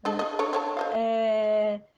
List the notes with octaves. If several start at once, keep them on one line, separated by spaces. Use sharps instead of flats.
D4 G#4 A4
G#4 D#5
D4 A4 C#5
C4 C#5 A5
C5 D#5 F5